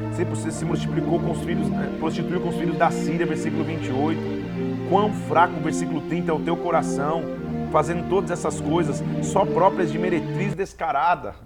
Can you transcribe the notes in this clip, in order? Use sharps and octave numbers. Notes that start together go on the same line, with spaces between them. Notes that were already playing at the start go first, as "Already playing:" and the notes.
Already playing: A2 A3 D#4 A4
D#2 D#3 A3 D4 F4
D#2 D#3 G3 A#3 F4
F3 A#3 D4 F4 A#4
A2 A3 D4 G4 A#4
A#2 F3 C4 G4
F3 C4 F4
F3 C4 G4
D#2 D#3 A#3 F4
F2 D#3 G3 A#3 D4
D3 A3 D#4 A4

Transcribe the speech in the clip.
Você se multiplicou com os filhos, é, prostituiu com os filhos da Síria, versículo 28. Quão fraco, versículo 30, é o teu coração fazendo todas essas coisas só próprias de meretriz descarada.